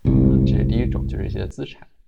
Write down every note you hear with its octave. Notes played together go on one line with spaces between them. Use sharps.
F#1 C2 G#2